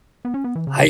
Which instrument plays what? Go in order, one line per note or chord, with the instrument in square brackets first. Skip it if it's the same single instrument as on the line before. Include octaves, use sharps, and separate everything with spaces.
[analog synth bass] B3
C#4
B3
E3
C#3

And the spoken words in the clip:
はい。